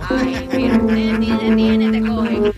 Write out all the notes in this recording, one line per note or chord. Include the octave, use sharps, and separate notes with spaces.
C4
C4
A#3
A3
A#3
A3
A3
A#3
G#3